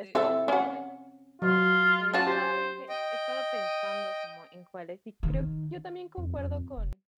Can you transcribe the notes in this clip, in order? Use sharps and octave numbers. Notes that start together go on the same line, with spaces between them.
C4 E4 A4 E5
C#4 F#5
F#3 F4
C#4 F4 F#4 A5
G4 C5
D#5 G5
D#3
F2
F2
F1